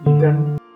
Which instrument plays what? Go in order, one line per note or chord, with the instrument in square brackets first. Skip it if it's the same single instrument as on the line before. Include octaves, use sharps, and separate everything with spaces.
[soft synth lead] D3